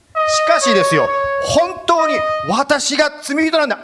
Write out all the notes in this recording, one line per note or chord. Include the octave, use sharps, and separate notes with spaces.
D#5
C#5
C#5
D#5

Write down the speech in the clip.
しかしですよ、本当に私が罪人なんだ。